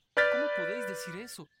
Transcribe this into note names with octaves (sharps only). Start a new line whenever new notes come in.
B4 D5 F6 G6 A6 B6